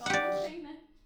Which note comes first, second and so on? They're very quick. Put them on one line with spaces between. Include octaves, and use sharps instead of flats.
F#5 G4 D5